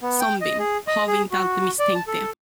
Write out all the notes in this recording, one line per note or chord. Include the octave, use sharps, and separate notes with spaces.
B3
G5
D#5
G#4
D#5
G#4
F#4
D5
A5
A4